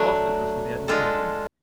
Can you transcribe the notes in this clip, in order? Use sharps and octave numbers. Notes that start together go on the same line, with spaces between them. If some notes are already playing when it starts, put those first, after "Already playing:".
Already playing: F#3 A3 D4
G#3 D4 F4 A4